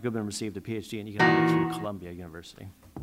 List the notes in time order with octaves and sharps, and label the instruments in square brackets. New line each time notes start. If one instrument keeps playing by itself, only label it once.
[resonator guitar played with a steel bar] A#2 D#3 F#4 [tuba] E3